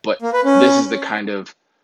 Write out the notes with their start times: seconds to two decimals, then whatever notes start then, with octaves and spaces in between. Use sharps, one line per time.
0.22 A#3
0.33 B4
0.44 C#4